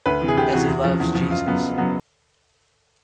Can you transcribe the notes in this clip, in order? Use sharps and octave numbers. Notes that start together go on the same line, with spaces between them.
D2 B4
C3 E3
G#4
D2 G4
C3 E3 F#4
E2
C#3 F3
E2
C#3 F3
F#1 F4
F#2 C#3 F#3 B3
F#1
C#3 F#3 B3